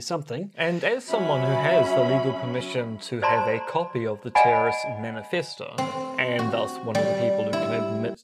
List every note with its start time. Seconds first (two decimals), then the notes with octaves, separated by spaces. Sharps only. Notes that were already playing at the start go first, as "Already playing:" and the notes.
1.09 F#3 C#4 E5 B5
3.22 C5 D5 A5 A#5 C6
4.35 D5 D#5 F#5 G#5 B5
5.78 C4
6.39 F#4
6.95 G3
7.53 E4